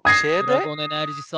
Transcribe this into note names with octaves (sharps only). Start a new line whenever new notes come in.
D#6 G#6 A#6 C7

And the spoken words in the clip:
şeye Dragon de Dragon enerjisi